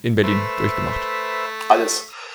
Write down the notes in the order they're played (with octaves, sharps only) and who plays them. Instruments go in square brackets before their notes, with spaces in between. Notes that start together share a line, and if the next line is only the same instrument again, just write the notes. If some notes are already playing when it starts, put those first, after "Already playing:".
[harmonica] A3 [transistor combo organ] B4 C5 E5